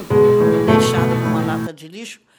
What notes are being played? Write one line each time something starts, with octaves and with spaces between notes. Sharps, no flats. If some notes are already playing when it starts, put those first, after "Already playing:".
B2 G#3
A2 E3
B2 A3
B2
A2 E3